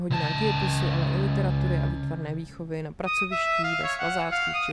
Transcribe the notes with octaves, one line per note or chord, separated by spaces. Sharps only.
C#2 A5
D#6
E5
F5
C#5
F#5
F5
D#6